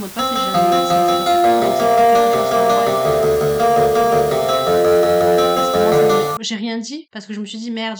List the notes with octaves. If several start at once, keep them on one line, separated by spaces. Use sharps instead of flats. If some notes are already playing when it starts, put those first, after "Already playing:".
C4
C4
F3
C4
F3
C4
F4
A#2
C3
A#3
A#3
D4
C3
A#3
D4
C3
D2
D2
D2
A#3
D2
A#3
D2
C3
C4
F2
F2
F2
F2
C4
C4
F2
D3
D4